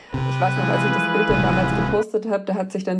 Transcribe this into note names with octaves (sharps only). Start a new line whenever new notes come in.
C3 B4
E3 F3 G#3
D1 C3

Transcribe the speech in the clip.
ich weiß noch, als ich das Bild dann damals gepostet habe, da hat sich dann